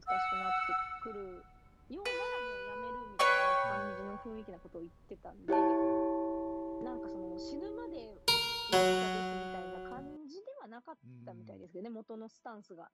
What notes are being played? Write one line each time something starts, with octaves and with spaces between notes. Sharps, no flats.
F#5 E6
B4
B4 C#5 G5 C#6
E4 G4 C#5 A5
A#4
F#3